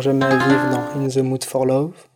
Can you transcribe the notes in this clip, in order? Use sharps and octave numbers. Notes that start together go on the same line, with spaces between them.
C4
G#4
F4
D4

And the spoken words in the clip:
jamais à vivre dans In the Mood for Love,